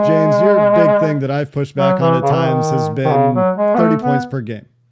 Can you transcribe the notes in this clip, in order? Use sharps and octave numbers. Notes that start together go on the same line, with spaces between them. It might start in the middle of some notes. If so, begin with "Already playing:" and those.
Already playing: G#3
F#3
E3
C#3
E3
D#3
D#3
C#3
F#3
G#3
B3
A3
B3